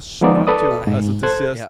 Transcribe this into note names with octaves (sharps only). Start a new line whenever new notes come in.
F3 G#3 B3 D#4 D5
A4 B4 D5 D#6
G#2
A4 C5 F#6 G#6